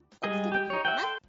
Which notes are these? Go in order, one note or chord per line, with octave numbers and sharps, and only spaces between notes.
G3 G#3 G#4 D#5
G4 G5
D#4 C#5
E5 F#5 G5
A4 G5 C6